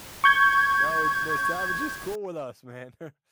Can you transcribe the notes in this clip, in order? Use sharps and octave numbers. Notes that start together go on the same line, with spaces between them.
C#6 G6 G#6